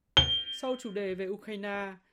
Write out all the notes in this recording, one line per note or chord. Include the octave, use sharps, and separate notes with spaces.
G7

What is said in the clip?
Sau chủ đề về Ukraine,